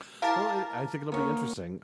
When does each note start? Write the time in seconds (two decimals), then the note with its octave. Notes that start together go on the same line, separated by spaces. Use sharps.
0.22 E4 G4 A#4 F5 A5
1.12 A#3 B3 C#4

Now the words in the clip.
Well, it, I think it'll be interesting.